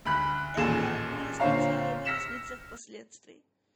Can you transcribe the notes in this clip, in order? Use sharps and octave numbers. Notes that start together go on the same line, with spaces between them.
D2 B5 F#6 B6
A1 D#2 A#2 G#4 A4 E7
A#2 D3 C5 C#5 F5 A#5
E6 F6 A#6 B6 C#7 E7